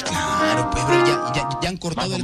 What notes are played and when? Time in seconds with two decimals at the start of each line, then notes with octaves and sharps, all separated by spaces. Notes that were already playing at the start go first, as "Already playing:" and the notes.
Already playing: C4
0.09 D#4
0.15 D4
0.27 G3
0.39 A#3 D#4
0.52 C4
0.64 D4
0.76 D#4
0.88 F4 G4
1.01 G#4
1.12 G4
1.25 F4
1.37 D#4